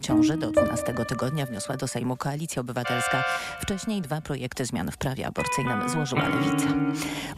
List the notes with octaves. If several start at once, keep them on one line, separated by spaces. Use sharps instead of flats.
D#4
D5
C5 D5 F5 F#5
B4
B3
D3 D#3 C#4 F6